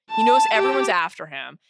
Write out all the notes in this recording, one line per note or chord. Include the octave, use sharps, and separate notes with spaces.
A5
G4